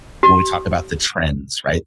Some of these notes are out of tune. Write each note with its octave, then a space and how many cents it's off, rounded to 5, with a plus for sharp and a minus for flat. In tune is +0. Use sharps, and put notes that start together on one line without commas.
F#4 +45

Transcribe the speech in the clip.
when we talk about the trends, right?